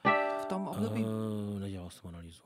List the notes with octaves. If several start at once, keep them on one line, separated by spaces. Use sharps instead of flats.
D4 G4 E5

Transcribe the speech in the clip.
Tom období? Uh, nedělal jsem analýzu.